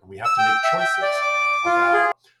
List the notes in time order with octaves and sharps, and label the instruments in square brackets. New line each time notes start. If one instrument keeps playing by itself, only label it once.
[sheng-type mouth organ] E6
G5
E5
G5
D5
D6
F4
G#4